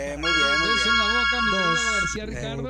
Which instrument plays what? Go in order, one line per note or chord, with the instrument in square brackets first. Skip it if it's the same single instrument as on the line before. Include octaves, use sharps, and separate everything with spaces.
[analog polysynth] C#6 F6 G#6